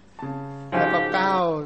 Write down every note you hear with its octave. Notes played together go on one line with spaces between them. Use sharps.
C#3 A5
G#2 C#3 F3 F#3 G4